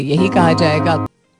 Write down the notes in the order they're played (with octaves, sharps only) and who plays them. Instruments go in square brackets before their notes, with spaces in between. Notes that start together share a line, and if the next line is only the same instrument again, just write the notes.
[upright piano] G#2 [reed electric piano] C4
[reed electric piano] B3
[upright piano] G#2
[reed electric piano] C4
[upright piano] G#2 [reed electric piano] C#4
[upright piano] G#2 [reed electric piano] C4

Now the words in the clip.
यही कहा जाएगा।